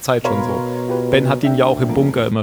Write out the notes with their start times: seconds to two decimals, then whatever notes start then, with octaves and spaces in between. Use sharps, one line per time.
0.25 B2 A#4 C#5 F5 B5 C6
0.88 F4 G4 B4
1.43 D2 D4 E5 G5
1.88 F2 A#3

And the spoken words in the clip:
Zeit schon so. Ben hat ihn ja auch im Bunker immer